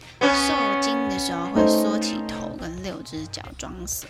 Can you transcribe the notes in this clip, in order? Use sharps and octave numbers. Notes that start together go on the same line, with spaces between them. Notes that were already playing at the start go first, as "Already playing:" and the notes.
B3 C#4
A3 D#4 C5